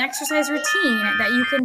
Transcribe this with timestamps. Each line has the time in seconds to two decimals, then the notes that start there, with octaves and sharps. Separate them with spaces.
0.26 F6 A#6 F7
0.65 D#6 A6 D#7 G7
1.03 G6 D7 G7
1.42 D6 A6 C7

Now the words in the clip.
exercise routine that you can